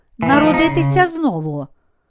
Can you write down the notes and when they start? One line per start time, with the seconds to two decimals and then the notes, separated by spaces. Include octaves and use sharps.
0.23 E3
0.33 A3
0.43 F3
0.54 D#4
0.64 C#3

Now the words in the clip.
народитися знову.